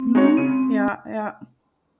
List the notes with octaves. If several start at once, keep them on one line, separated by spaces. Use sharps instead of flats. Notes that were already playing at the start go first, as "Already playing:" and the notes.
Already playing: C4
G#3 D#4 F#4 C#5
C#3 C4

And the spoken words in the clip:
Mhm, ja, ja.